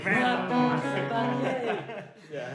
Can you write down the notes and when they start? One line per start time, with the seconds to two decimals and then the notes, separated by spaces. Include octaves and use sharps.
0.15 A3 B3
0.26 F#3
0.38 F#3
0.49 E3 B3
0.60 D#3
0.71 D#3
0.82 C#3 C#4
1.16 B3